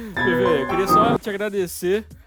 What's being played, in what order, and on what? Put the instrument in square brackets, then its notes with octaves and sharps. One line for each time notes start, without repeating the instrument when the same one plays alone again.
[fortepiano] B2 B5 [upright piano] G#6 A6
[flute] B4
[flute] C#5 [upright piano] C6
[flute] G4 [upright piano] G5 C#6 E6
[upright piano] F2 A#2 D#3 [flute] D#6
[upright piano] G1 [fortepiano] C#3 A3 [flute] A#4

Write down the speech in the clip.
PV, eu queria só te agradecer